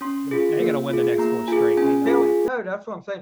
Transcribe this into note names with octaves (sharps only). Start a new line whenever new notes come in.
C#4 C6
F4 G#4
A#3
F4 G#4
A#3 A#5
F4 G#4 G#5
C#4 G#5
F4 G#4